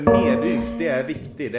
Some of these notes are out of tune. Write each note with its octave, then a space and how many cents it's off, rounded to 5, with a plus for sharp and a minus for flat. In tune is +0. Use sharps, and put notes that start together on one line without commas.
A#3 +5 C#5 +45